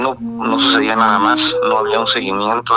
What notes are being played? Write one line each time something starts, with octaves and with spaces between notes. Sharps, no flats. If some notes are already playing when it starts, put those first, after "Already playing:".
A#3
C#4
A3
D#4
B4
G#4
C5
C4